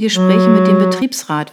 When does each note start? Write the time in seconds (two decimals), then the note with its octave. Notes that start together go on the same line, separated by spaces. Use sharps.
0.13 F#3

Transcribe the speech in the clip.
Gespräche mit dem Betriebsrat,